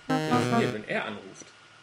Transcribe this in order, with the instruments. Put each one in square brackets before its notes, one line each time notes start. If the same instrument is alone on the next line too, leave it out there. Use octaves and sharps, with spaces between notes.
[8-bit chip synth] D#3 [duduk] C4
[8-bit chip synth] A#2 [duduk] B3
[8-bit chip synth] B2
[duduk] A#3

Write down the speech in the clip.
telefoniert, wenn er anruft?